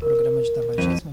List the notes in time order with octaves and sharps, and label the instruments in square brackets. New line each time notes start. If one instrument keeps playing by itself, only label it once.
[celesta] A#4
[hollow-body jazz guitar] F2 [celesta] D#7